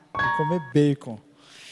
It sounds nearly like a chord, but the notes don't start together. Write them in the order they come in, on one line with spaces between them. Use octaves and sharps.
C#6 G#6 A#5